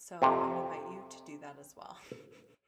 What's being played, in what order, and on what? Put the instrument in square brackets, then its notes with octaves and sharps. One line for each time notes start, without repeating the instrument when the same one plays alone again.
[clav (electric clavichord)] F2 C3